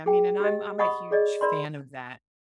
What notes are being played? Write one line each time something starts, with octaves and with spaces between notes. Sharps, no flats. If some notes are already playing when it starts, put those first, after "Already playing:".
G#4 G5
G4 D#5
D#5 F#5 B5 C#6 D#6
G#4 D5 D#5
A#4 D5 B5 C6